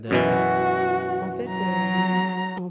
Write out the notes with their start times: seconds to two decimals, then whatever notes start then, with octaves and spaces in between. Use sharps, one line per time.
0.11 F#2 B2 E3 F#4
1.49 F#3 A#5